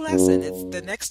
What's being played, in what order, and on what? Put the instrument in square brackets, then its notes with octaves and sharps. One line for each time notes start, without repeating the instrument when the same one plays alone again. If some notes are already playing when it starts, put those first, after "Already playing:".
[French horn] F#2